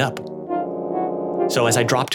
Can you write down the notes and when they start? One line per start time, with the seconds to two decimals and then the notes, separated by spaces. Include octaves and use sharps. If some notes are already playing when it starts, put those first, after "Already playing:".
Already playing: D#2 D#3 F#3
0.46 F#2 D3 F3 G#3 D#4 F4
0.91 E4 F#4
1.35 F4 G4
1.64 E4 F#4